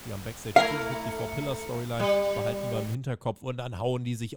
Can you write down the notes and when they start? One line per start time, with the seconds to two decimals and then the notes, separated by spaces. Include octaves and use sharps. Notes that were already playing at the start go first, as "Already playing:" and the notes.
0.56 A3 E4 A#4 F5
2.00 G3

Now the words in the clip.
Die haben Backstage zugeguckt, die Four-Pillar-Storyline behalten wir im Hinterkopf und dann hauen die sich